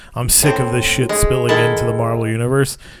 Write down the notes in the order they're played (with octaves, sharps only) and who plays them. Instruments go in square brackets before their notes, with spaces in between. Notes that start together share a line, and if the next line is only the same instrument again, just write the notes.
[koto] A2 C4
G#3
D#3 G#3 E4 A4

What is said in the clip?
I'm sick of this shit spilling into the Marvel universe.